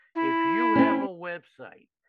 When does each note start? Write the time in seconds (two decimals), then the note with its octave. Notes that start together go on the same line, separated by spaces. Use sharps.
0.15 E4
0.76 C4 C#4